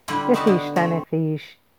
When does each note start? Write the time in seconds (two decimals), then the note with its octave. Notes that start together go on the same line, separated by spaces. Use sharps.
0.08 D3 G3 D4 E4 F4
0.34 B3 D4 D#4 F#4 E5 A5
0.47 D3
0.76 A3 C4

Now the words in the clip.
به خیشتن خیش